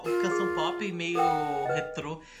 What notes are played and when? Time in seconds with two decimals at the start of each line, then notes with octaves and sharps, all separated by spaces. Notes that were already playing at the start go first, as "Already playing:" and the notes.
0.06 F4 A#4
0.31 G#4
1.15 A4 A#4 F#5 G5
1.65 B4 D#5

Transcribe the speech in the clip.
canção pop meio retrô